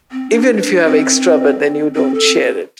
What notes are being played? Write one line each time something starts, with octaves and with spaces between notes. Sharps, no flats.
C4
D4
E4
D4
C4
C4
A4